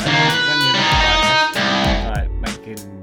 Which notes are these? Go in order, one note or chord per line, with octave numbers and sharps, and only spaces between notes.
D#2 A#3
B4
G3 D#4
D#4
C2